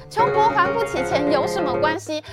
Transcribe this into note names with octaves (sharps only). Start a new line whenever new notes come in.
C#3 F#4
G#4
C#4 F#4
G#4
C#3
C#4 A#4
C#4 F5
F3 F#5
F3
G#3
F3
F3
C#3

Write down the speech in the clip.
穷国还不起钱有什么关系？